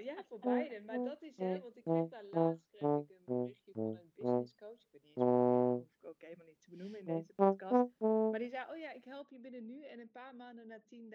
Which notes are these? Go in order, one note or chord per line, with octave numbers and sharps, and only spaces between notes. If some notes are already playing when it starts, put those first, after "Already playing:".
B3
B3
F#3
E3
E3
D3
B2
A2
B2
B2
E3
G3
B3
A3